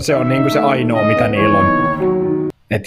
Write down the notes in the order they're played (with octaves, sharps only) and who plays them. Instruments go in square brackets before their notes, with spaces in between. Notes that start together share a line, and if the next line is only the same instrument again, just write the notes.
[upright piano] D#3 [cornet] E5
[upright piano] D#4
A3
D#3
[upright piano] C#3 [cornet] D#5
[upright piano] B3
[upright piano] E3 [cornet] C#5
[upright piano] D#4
D#2
F#3
D#3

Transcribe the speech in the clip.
se on niinku se ainoa, mitä niillä on. Et